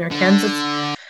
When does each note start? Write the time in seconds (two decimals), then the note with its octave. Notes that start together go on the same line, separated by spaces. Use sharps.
0.11 D3